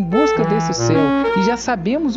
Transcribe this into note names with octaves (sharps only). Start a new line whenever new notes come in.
A4
E3
A#2
C#4
A#4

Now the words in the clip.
busca desse céu, e já sabemos